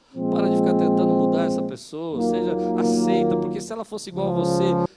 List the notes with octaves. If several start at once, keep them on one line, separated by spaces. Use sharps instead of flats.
A#2 F3 G#3 C4
D#2 D#3 F#3 A#3 F4
C#2 C#3 F3